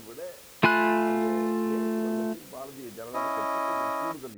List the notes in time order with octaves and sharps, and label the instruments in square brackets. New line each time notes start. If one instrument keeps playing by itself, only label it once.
[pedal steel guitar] A3 F4 G#5 B5 F#6
[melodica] C#4 E4 D#5